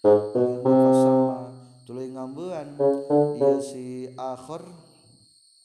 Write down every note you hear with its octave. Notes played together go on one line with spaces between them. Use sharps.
G#2
B2
C3
C#3
D3
C#3